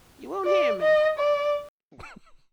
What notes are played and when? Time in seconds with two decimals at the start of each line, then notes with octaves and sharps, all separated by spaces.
0.45 D5
0.81 D#5
1.19 D5